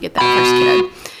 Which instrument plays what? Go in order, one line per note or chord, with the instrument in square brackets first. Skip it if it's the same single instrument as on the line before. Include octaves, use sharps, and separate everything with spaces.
[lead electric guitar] F#4 B5